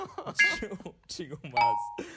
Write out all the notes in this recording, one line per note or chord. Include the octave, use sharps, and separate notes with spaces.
G#6 C7 D7 F7
G#5 A#5